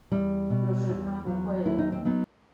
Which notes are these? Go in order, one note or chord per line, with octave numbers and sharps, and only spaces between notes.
E2 G3
B2
E2
F#3
D#2 E4
D#4
C4
F#3 B3 D#4